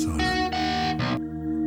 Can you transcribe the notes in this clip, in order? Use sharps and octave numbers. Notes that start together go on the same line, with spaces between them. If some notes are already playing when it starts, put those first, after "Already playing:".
F#4
G4 F#5
B1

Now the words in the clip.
sollen.